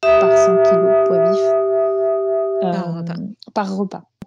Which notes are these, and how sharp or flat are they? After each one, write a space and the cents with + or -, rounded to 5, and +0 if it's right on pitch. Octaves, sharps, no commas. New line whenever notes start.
G4 -10 E5 +0 D#6 +0